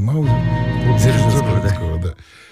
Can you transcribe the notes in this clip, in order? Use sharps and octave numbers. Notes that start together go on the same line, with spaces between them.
A1 B2 E3 D#4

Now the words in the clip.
Маузер с подписью Дзержинского, да. Дзержинского, да.